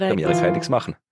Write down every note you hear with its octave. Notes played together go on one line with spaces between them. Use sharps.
E3 F3 F4